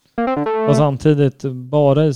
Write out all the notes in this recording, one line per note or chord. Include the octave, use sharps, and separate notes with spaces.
A#3
C4
D3
A3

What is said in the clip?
Fast samtidigt, bara i...